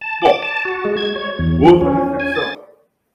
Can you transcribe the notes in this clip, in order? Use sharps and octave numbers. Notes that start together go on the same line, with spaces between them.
A5
D6
A5
F#4
G#3
G#6
C#5
E2
F3
C#4
G#5
A6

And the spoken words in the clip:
Bom, outra reflexão.